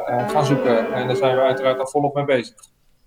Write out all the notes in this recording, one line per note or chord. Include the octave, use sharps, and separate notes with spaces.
D4
G#3
A3 G4
A3
B3 C5
A#3
D4
A3
G#3 D4
G4
C5
D4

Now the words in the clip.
gaan zoeken. En daar zijn we uiteraard al volop mee bezig.